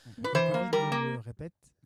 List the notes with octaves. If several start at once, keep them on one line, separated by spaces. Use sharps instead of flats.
B4
E3 C5
A#3
G3 A#4
A#3